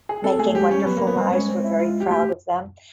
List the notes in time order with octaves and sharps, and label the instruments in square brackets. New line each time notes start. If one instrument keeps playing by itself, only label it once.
[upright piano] G#4
[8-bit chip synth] C4 [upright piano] A4
[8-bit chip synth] A3 [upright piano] G#4
[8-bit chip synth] G#3 [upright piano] G4
[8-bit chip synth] G3 [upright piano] C#4
[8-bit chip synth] F#3 [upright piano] B3
[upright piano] A#3
[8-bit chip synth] F#3 [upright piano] B3
[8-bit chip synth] G3 [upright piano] C4
[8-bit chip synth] G#3 [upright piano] C#4
[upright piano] C4
E4
F4
G4
[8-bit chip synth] A3 [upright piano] G4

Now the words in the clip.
making wonderful lives. We're very proud of them.